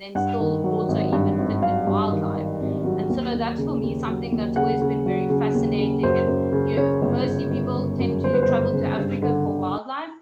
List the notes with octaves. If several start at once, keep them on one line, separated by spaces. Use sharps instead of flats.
G2 F#5
D#3
F#3
G#1
G2
G#1
F#3 F5
G2
D#3
D#3
G#1
F#3
D#2
D#2
C#3
D#2
F#3
D#2
C#3 F#5
C#3
F#3
C#3
D#2
C#3
F#2 C5
F#2
C#3
C#3 C#5
G1
C#3
G1
G1
F#2
G1 C5
B4
C5
G1
C#3
G2
D3
D3